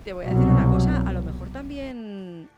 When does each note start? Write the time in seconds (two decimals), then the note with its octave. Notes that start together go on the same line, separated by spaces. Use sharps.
0.24 C2 B2 F#3